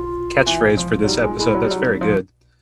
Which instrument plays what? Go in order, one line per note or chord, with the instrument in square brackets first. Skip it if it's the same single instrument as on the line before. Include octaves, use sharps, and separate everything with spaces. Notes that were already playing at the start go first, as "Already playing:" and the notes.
Already playing: [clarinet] F4
[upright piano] E3
F3
F#3
[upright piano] G3 [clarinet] D#4
[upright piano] G#3
[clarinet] F4
[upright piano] G#3 [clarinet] E4
[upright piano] F#3
G3
[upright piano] F#3 [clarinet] D#4
[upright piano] F3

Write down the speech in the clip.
catchphrase for this episode. That's very good.